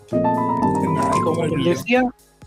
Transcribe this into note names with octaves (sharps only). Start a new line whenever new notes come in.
A#2 F3 A3 C4 D#5
A5
B5
A#5
G2 D#3 G3 C4 A5
A#5
B5
B5
A2 F#3 B3 C6